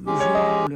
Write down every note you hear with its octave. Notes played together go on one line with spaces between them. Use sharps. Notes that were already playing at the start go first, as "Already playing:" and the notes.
G#3 C#4 G4
C#5
D#5